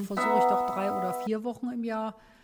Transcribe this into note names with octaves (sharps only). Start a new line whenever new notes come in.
B3 E5 F#5 A#5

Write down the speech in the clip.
versuche ich doch drei oder vier Wochen im Jahr